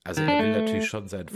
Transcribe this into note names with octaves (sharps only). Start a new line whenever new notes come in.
D#3
D4
A3